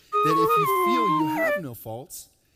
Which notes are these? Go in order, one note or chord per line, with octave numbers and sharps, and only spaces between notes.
G#4 D#6
A4
C#6
A4
A#4 D#6
G#4
G4 C6
F#4
F4
E4
D#4
A#5
E5
D5